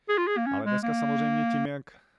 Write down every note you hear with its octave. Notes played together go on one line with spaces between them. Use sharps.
G#4
F4
G#4
A#3
C#4
G#3
A#3